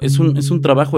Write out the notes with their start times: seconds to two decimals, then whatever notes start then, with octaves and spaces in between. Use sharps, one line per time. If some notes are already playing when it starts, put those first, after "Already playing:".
0.02 C#3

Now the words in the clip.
Es un, es un trabajo